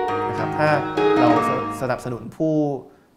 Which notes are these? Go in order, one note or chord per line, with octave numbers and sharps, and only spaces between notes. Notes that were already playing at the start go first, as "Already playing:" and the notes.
Already playing: F#4 A#4
G#2
D#3
F#3
F#3 D#4 G#4
A#3 D#4
G#2 G#3
A#3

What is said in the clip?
นะครับถ้าเราสนับสนุนผู้